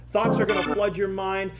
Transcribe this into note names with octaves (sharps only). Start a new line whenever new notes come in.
D3 F3 G#3 C4
D4 F#5 A5 C6 D6
B3 D4 A4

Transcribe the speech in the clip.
Thoughts are going to flood your mind.